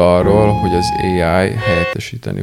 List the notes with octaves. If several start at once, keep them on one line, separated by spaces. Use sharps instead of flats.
D2 F3 G#5
F#4 C5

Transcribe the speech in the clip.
arról, hogy az AI helyettesíteni